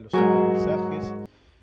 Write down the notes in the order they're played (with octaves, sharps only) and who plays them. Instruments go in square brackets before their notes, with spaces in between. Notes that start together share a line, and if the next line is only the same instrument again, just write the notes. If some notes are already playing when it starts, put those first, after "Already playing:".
[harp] G#2 A#4 G#5 [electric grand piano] F#3 F#4 G#4